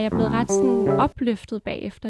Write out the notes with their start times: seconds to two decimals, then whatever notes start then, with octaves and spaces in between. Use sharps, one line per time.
0.12 B1 F2
0.25 C#2
0.49 G3 G4
0.86 C#3 G3 E5